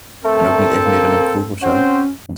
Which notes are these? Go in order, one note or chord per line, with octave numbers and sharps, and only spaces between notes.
D2 A3 C4 A4 A#4
A#3
C4 C#4 F#4 C5